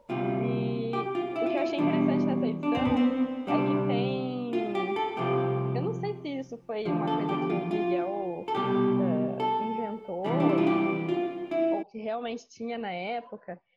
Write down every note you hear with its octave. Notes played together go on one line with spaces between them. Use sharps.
D2 C3 G3 F4
G4
F4
E4
F4
E4
E2 B2 G3 D4
D4
C4
B3
C4
D2 C3 G3 D4
F4
G4
A4
C2 C3 F3 G4
E2 D3 F3
A4
G4
F4
F4
A4
C2 B2 G3 G4
A4
C2 C3 E3 G3
D4
E4
F4
G4
F4
E4